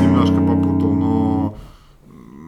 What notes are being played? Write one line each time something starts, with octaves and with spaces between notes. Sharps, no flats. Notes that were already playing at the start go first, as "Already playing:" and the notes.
Already playing: F#2 D#3 A3 C#4